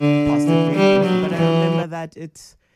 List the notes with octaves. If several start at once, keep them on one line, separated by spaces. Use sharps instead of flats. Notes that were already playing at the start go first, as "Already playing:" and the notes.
Already playing: D3
E3
G3
F#3
E3